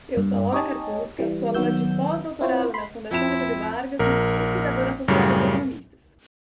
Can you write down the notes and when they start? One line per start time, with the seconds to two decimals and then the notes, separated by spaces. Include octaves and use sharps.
0.17 G2
0.53 D#4 G4 C#5 D#5 G#5 A5
1.19 E3 G3
1.55 D#3 F#3 B3 F#4 E6 G6
2.41 C4 E4 F4 C5 C#5
2.74 B5 C6
3.11 F2 C4 E4 E7
3.99 A#1 A#4
5.08 F#2 A2 C#3 G3